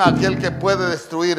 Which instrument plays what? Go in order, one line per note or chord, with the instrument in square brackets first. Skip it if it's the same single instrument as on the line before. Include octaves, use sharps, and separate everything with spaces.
[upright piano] F1 E2 D3